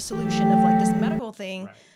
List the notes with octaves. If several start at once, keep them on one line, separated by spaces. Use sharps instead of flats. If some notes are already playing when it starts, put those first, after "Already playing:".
E3 F#3 A3 G4